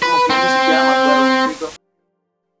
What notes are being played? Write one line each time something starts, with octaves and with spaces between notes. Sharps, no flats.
B4
C4